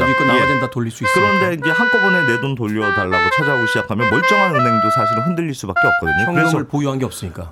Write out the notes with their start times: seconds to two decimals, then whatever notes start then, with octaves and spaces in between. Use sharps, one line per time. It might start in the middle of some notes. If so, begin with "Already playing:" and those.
Already playing: C5
1.04 C5
1.63 B4
2.81 G4
3.12 A4
3.31 C5
3.41 B4
4.00 C5
4.11 B4
4.22 C5
4.54 D5
4.59 E5
5.76 F5
6.06 G5
6.35 F5